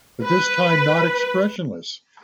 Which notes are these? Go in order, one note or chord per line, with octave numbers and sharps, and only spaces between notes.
B4